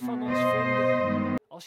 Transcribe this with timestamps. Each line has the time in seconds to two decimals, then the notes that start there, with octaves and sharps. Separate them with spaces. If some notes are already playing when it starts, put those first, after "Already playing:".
Already playing: B2 B3
0.28 C5 D#5
1.00 G2 D#3 G#3 B3